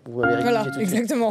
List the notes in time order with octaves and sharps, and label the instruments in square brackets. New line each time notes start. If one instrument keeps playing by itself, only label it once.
[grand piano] C#3 F5 F6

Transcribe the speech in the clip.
vous m'avez rectifié Voilà, tout de suite. exactement.